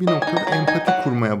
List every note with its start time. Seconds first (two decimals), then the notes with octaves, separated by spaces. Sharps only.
0.07 F#3 D#5
0.22 G#5
0.27 D#4
0.37 A#5
0.47 F#3
0.52 G#5
0.67 D#4 G#5
0.87 F#3 F#5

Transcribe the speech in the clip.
bir noktada empati kurmaya